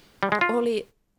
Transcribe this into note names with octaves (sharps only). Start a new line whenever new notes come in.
G3
G#3
F4